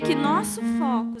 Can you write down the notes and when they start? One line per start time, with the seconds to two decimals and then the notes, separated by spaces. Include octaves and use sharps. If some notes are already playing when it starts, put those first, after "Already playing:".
Already playing: D#3 A#3 D#4 G#4 D#5
0.22 G#3
0.58 A#3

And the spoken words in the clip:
que nosso foco